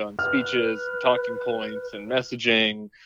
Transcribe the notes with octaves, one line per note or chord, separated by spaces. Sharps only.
B4 F6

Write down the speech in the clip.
on speeches, talking points, and messaging,